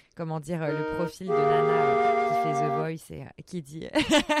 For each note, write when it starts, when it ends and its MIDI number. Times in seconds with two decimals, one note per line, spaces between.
0.67 1.07 63
0.67 1.07 70
1.28 2.81 58
1.28 2.81 67
1.28 2.27 68
1.28 2.76 77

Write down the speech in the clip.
comment dire le profil de Nana qui fait The Voice et qui dit